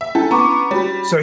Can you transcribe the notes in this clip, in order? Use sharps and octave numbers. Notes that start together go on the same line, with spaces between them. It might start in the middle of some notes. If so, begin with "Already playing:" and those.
E5
C#4 D4 E4 A4
B3 A#5 C#6 D6
G3 F#4 C#5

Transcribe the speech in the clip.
So